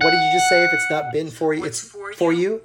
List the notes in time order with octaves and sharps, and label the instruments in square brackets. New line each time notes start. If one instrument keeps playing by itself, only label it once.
[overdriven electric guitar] F#5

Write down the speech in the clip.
What did you just say? If it's not been for you, it's for, for you, you.